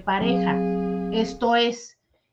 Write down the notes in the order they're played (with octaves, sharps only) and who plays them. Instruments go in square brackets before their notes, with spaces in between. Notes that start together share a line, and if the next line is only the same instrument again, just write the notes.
[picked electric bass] F#3 [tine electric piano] C4 F5 [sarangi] G#4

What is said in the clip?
pareja. Esto es,